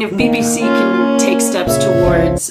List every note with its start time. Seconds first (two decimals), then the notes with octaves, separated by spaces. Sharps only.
0.20 D#3 A#3
0.61 C#4 F4
0.97 C#4
1.67 A#2 C#3 C#5 E5
2.03 G#1 C#2 F3